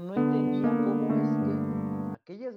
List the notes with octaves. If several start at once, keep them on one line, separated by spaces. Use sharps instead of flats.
D3 B3
D3
A#3
D3
D3 A3
G2
G2